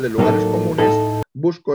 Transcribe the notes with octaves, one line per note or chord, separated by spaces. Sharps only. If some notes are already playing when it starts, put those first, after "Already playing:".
A2 F#3 A#3 D#4 A4
A2 A3 D#4 A4